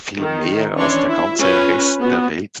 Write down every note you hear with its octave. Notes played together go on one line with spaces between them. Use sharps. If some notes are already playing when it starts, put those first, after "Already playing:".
D#3
E3 C#4 D4 C#5 D5 C6
E4 E5
C#4 F4 B4
B3 F#4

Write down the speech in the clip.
viel mehr als der ganze Rest der Welt